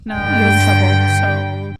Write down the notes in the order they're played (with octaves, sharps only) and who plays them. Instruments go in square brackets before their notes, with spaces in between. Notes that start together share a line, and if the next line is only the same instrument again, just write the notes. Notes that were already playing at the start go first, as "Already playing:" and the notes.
[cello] G2 D3 [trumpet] G5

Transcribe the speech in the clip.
No, you're in trouble. So